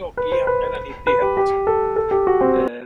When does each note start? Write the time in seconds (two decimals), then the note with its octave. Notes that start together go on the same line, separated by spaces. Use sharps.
0.17 B4
0.32 C5
0.47 B4
1.07 B4
1.22 G4
1.37 G4
1.67 A4
1.96 A4
2.11 G4
2.27 F#4
2.41 C4